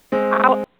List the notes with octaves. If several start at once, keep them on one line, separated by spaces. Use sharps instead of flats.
G#3 C4